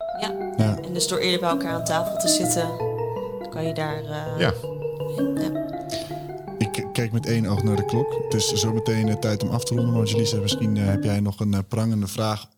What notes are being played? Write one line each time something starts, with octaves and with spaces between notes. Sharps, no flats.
E5
F5
F#5
G3 G4 G5
F#4 F#5
D3 E4 E5
B4
G3 A#4
A#4
G3 B4
C#4 C#5
A#2 D#5
E5
D#5
E5
G3 D#5
E5
D#4 D#5
A#2 F4 F5
B4 B5
A#2 A4 A5
A#4 A#5
G3 B4 B5
F4 F5
A#2
E4 E5
A#2 A#4
A#2 B4
A#4
D3 B4
A#4
D3 B4
C#4 C#5
D3 D#4 D#5
E4 E5
D3 F4 F5
E4 E5
D3 F4 F5
F#4 F#5
G3 G4 G5
G#5
G4 G5
G3
D3
C3 G4 G5
G#4 G#5
C3 A4 A5
A#4 A#5
C3 A4 A5
G#4 G#5
C3 A4 A5
A4 A5
C#3 F4 F5
B4
C#3 B4
B4
E3 C4 C5
A#4
C#3 A#4
B4
D3 C4 C5
D3 D4 D5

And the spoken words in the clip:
Ja. Ja. En dus door eerder bij elkaar aan tafel te zitten, kan je daar. eh, Ja, ja. Ik kijk met één oog naar de klok. Het is zo meteen eh, tijd om af te ronden. Maar Angelique, misschien eh, heb jij nog een eh, prangende vraag.